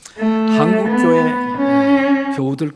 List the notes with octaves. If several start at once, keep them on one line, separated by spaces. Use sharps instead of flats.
A3
B3
C#4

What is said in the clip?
한국교회 교우들